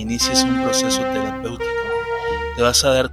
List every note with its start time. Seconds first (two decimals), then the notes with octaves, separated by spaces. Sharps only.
0.20 C4
1.59 A#4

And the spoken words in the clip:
inicies un proceso terapéutico, te vas a dar